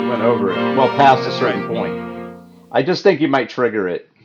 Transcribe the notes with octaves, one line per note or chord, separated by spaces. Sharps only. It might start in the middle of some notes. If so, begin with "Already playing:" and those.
Already playing: A#2 G3 A#3
A#2 G3 A#3 C5
A#4
C3 F3 A#3
G4
F2 F3 A#3